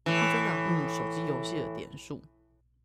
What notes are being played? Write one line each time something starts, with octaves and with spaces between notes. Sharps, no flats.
A2 E3